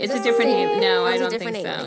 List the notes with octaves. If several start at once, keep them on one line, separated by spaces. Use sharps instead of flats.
G4 C#5
A#4
G#4 F5
G#5
A#4 C5
G4
A#5